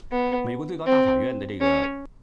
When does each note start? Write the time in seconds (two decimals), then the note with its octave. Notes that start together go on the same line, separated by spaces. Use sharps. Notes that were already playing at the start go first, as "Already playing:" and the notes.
0.11 B3
0.86 C4
1.60 C#4